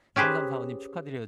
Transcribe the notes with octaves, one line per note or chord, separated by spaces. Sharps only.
C#4 G4 G#4 B4 C5